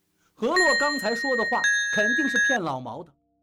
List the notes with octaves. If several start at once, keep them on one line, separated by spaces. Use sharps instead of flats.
A#6
G#6
G#6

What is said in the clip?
何洛刚才说的话肯定是骗老毛的，